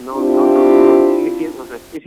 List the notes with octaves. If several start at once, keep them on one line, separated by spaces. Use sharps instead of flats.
C4 D4 E4 F4 G4